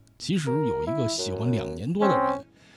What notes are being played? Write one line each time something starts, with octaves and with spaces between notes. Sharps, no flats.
A#4
E4
F#2
C4 C#4